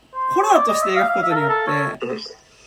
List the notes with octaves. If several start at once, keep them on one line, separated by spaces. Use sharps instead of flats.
C5
C#5
D5
D#5
E5
F5
F5
E5
A4
A#4
A4
C#5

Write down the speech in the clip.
ホラーとして描くことによって、うん。